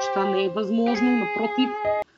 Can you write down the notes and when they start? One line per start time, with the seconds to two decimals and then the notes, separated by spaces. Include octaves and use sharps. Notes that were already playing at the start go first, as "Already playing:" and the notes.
Already playing: G4 C5
0.88 G4
0.94 G#4
1.85 D#5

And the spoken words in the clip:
че това не е възможно. Напротив,